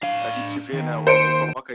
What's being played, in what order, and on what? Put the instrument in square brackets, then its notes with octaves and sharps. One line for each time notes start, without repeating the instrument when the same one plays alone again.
[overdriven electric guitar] D4 F5
D#2
[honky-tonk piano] C5 C#7 D7